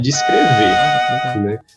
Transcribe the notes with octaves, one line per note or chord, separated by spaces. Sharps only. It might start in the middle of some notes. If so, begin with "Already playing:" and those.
D#5 F#5